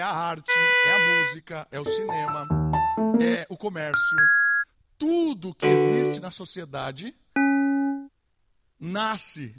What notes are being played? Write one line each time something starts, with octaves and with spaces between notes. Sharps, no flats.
B4
A4
A5
E6
D#2
A5
A3
A#3
F6
G#6
D3 F#4 B4
C#4